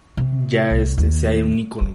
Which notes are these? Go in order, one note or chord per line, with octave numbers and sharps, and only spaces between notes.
C3
C2
D#2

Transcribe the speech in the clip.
ya este, sea un icono.